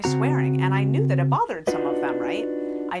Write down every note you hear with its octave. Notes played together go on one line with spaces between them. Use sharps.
C#3 C4 F#4 A#5
D4 D#4 F4 F#4 B4 D#5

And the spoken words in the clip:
swearing. And I knew that it bothered some of them, right? I